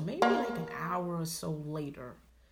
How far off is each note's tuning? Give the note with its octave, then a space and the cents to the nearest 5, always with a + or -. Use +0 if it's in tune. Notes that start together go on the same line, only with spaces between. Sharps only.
A#3 +20